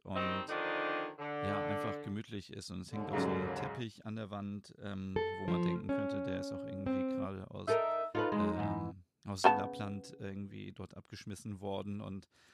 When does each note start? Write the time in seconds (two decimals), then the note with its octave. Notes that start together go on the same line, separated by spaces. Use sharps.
0.15 D#3 G3 C4 D#4
0.49 D3 D#3 F3 C4 D4 D#4
1.19 D3
2.91 D#2 D3
3.13 G#2 C#3 F#3
5.16 A4
5.48 F3
5.89 C#4
6.86 C4
7.68 D#4 A4 A#4 E5
8.15 D#4 F4 A4 B4
8.32 G#3
8.56 G#2 E3
9.44 C#3 B3 A5